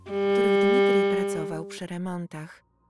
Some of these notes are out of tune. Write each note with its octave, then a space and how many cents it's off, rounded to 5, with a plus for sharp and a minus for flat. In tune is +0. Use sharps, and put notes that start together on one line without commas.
G3 +25